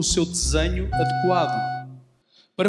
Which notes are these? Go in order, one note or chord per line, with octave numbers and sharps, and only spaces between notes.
E2 F3
C2 G2
C3 F#5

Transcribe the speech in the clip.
o seu desenho adequado, para